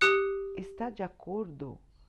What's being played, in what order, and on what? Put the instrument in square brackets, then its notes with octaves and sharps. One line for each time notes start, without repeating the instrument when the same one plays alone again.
[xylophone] G4 D#6 F#6 C#7